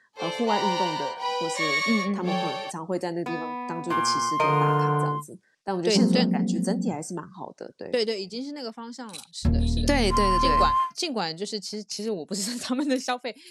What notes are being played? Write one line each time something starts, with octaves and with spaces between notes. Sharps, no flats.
A4 C5 D5
C5 D5 G5 A#5 B5 F#6
B4 G5 B5
C#5 D5 C#6 A#6 C#7
A4 C#5 D5 G5
B3
A#2 C6
D3 F3 A#4 D#5
F3 F#3 G#3 A#3 C4
D#1 A#3
C6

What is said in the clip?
呃户外运动的，或是嗯嗯，他们很很常会在那个地方当做一个起始点打卡这样子。但我觉得线索的感觉整体还是蛮好的，对。对对，已经是那个方向了，是的，是的，对对对。尽管尽管就是其实其实我不是 他们的消费